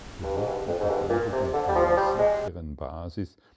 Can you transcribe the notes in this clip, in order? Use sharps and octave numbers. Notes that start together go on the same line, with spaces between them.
G2
G#2
G2
F2
G#2
G2
A#2
C3
D3
G3
F3
F3
G3
G#3